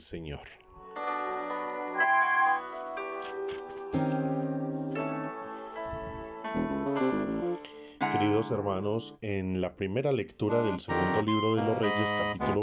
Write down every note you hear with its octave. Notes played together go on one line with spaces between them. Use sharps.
G5 C6 G#6
D#3 C4 C#4 D#4
E1
C#2
C#3
C3
G#1
A1
F3
D3 G#3 E4 F#5 A#5
G#3 D4
F2 D3 D#3 G4 A#5
C6
B2 A#3
G#2 D#5 B5
D2 G#3 B3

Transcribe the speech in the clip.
Señor. Queridos hermanos, en la primera lectura del segundo libro de los Reyes, capítulo